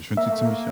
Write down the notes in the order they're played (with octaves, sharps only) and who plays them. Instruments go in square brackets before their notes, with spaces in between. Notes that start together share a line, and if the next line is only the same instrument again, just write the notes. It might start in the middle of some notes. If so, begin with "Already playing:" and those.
[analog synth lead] A#3 [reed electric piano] E5
[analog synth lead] A3
A#3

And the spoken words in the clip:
ich finde sie ziemlich,